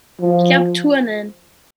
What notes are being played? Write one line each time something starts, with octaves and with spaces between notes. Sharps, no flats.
F3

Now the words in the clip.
Ich glaube Turnen.